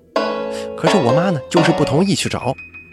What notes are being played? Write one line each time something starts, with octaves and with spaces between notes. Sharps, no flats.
A3 C#4 B4
C#4 A4 C#5 A#5 B5
C5
F#3 C#4 D4 A#4 D#5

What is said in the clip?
可是我妈呢，就是不同意去找，